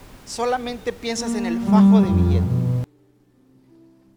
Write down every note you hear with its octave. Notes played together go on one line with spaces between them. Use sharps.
A#3
G3
F2
B2